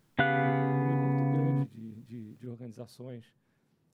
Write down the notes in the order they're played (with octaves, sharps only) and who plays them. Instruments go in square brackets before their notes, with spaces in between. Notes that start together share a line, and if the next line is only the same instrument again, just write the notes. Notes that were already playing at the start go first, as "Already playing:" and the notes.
[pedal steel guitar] C#3 B3 G4 F5 F#6